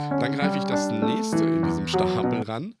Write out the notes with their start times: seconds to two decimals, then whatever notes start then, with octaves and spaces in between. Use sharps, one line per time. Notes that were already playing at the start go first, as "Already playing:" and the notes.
Already playing: D3
0.11 C#4
0.42 G3
0.72 D4
1.02 A3
1.33 E3
1.63 E2
1.93 F#3
2.24 B2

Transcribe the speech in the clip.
Dann greife ich das nächste in diesem Stapel ran.